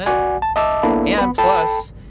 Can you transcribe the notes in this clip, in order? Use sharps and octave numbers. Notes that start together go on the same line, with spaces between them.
F#4 D5 F#5 G#5
A5
D#5 E5 A5 D6 E6
A#3 B3 D4 E4 A4
B3 B4
A4 G5 A5 B5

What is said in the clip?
it? And plus,